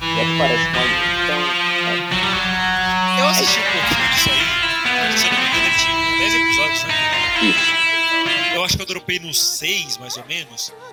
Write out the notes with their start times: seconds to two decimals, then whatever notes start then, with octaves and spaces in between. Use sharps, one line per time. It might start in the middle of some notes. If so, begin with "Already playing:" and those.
Already playing: E3
0.74 F3
2.12 F#3
2.22 G3
2.33 F#3
3.48 G3
3.66 G#3
3.82 A#3
4.00 C4
4.17 E4
4.39 F4
4.63 E4
4.86 B3
5.03 A3
5.20 B3
5.31 B3
5.37 C4
5.53 E4
6.90 D#4
7.13 F4
7.35 E4
7.58 E4
8.27 F4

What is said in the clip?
E é que parece com a Yuna. Então, Eu assisti um pouquinho disso aí. Ah, Se eu não me engano, ele tinha 10 episódios, né? isso. Eu acho que eu dropei nos 6, mais ou menos.